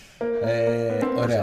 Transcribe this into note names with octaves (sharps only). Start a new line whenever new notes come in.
A#3
A#3
A#3
B3
C4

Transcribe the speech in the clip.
Ε, ωραία.